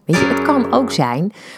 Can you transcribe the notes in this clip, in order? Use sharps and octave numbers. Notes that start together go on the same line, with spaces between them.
F#2 F#3 E4 G#4 A#4 D5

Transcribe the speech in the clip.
Weet je, het kan ook zijn